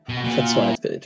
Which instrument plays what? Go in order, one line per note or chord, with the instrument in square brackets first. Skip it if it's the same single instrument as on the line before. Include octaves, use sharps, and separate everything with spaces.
[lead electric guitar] B2
[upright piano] F#4
[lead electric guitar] A#2
[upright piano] F4
E4